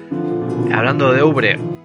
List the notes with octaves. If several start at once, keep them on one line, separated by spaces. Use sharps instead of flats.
D3 F3
A#2
A#2
B2
D3
B2
D#3
D3
D#3
D#3 F3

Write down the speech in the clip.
Hablando de Ubre,